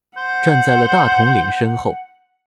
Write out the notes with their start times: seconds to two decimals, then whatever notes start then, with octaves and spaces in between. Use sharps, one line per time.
0.17 C5 F#5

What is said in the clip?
站在了大统领身后。